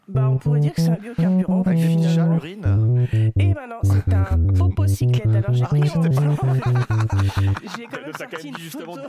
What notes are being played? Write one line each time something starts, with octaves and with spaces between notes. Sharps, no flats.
C3
D3
E3
E3
F#3
F#3
F#3
E3
G2
A2
B2
A2
G2
G2
F#2
E2
G2
F#2
G2
B2
A2
B2
D3
E3
C3
D3
C3
B2
A2
G2
G2